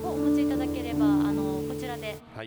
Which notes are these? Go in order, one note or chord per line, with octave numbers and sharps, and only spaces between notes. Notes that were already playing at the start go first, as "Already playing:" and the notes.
Already playing: E2 D3 A3
D4
E2
D3
A3